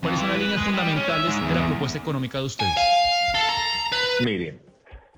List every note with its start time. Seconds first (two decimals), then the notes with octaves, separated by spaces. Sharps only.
0.03 F2
0.18 E3
0.35 B4
0.57 G#3
0.73 G3
0.96 C#4
1.09 E5
1.27 G#2
1.41 E2
1.55 E2
2.60 G#5
2.77 F5
3.35 A4
3.49 A#5
3.92 B4